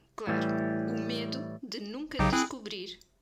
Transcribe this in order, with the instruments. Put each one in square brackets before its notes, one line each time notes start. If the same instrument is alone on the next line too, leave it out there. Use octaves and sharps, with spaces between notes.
[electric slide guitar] A2 E3 G3
[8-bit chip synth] B1 C#3 F#3 [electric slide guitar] D#4 G4
[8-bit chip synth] C4 E4 F#6 [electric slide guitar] G#4